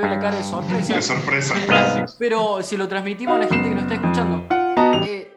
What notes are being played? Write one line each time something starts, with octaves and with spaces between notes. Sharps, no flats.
G2
C2 G#2 B3 D#5 F5
D#4 F#4 F5
F#1 B3 C7 E7
F2
F4 F#5
B3 F#4 D#5 A5 A#5
A1 G3 F7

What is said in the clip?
ve la cara de sorpresa. De sorpresa. Pero si lo transmitimos a la gente que nos está escuchando, eh,